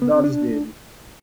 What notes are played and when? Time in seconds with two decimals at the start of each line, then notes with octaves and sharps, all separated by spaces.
0.02 B3
0.13 C4
0.24 D4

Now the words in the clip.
dados dele?